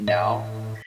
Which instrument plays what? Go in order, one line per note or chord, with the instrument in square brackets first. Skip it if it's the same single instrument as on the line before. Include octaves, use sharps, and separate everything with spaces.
[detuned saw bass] A2 [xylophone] D#5